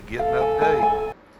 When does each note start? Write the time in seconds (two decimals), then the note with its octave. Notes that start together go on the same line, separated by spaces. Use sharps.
0.19 A4 F5
0.41 G#5
0.62 G#5
0.83 G#5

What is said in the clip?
getting up day.